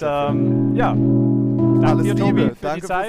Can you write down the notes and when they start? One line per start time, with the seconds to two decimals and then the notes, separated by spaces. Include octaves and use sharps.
0.28 B2 G#3 C#4 E4
0.93 B2 G#3 C#4 E4
1.59 B2 G#3 C#4 E4
2.24 C#3 F#3 A3 C#4